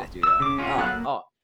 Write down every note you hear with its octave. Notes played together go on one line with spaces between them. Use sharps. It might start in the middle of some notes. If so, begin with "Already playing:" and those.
E6
C#3 D6
C#4 F4 F#4
F#3 B3 A4 F5 F#6
A#3